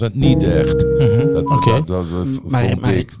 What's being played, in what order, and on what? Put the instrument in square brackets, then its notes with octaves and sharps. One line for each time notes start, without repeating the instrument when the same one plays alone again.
[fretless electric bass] C2 D#3 E3
[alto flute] A#4
[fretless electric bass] C#3
[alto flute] B5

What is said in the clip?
het niet echt. Mhm. Dat, Maar- vond maar- ik.